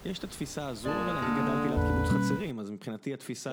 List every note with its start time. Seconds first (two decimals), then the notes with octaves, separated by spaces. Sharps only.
0.85 A#2 G#3 D5 A5
1.22 D3 A#3 A4
1.77 A1 E2 B4
2.10 B2 G3 C#4